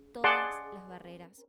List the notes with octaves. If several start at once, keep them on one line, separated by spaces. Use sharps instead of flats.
G#4 D5 F#5 A5 C6 D6